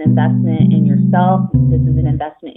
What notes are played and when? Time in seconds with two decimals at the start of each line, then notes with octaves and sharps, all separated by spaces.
0.05 B2 G3 B3
0.59 C3 F#3 G#3
1.54 D#1 D2 C3 B3